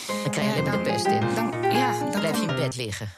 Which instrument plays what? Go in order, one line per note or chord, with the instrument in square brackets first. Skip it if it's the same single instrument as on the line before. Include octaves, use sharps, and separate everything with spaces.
[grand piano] G#3 [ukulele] C5
[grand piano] G#3
C3
[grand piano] F2 [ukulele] C5
[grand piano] G#3 [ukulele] C5
[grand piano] F3 [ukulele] G#4
[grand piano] G#3 [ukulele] G4
[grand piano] A#2 [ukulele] C5
[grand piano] A#2 [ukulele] D4
[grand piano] A#2 [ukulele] D#4
[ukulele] G4
[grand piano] A#2
[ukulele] G#4
[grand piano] A#2
D4
[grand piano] G#3 [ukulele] A#4
[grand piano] D4 [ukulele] C5
[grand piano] C3 [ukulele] A#4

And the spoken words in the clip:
Dan krijg je alleen maar de pest in. Dan, ja, dan Blijf kom, je in bed liggen.